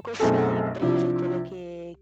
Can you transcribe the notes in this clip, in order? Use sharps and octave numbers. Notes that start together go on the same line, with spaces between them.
B1 F#2 A3 C4 G#4 A4
C3 F3 D4 E4